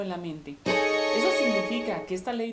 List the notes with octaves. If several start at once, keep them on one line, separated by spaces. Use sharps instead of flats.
D#4 G#4 A4 C#5 D#5 C#6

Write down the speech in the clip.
en la mente. Eso significa que esta ley